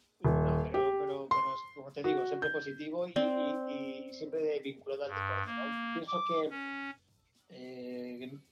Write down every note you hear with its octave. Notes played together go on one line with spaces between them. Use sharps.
D#1
G4
C6
F#4
G6
C4 D5
G2
A#3
D6
C#4